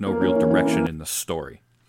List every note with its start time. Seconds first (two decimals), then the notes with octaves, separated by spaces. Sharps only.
0.07 A#3
0.21 C#4
0.36 E3
0.51 E3
0.66 A#3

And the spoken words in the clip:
no real direction in the story,